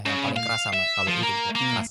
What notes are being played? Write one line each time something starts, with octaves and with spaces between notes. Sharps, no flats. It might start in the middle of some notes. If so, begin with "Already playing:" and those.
C#3
F5
E5
F3
A#3
A#3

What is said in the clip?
yang paling Hmm. keras sama KWI itu Hmm. keras